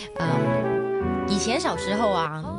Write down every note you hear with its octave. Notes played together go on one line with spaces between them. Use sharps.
C#5
B2 A3 C#4 E4 B4
C#5
G4
G4
E2 C#3 G3 B3 F#4
A4
E2 C#3 G3 B4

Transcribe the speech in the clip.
嗯。以前小时候啊，